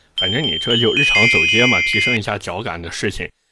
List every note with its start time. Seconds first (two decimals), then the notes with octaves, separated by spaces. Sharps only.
0.18 G7
0.44 G7
0.70 F#7
0.97 D#7
1.15 C7
1.22 D7
1.35 D#7
1.48 F#7
1.62 F#7
1.93 C7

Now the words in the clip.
反正你这就日常走街嘛，提升一下脚感的事情。